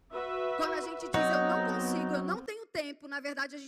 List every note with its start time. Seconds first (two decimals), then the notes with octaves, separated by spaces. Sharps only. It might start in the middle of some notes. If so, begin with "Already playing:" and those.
0.11 F#4 B4 E5
1.14 F#3 B3 C4 D#4 C#5 F#5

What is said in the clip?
Quando a gente diz eu não consigo, eu não tenho tempo, na verdade a gente